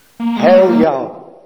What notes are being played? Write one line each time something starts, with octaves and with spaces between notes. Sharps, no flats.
A#3
G#3
G3
A#3